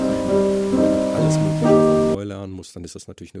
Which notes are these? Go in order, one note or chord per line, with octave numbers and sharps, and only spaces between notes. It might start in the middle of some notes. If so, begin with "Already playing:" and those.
Already playing: G3 C4 D#4
G3
C4 D#4
D#3
A#3 D#4 G4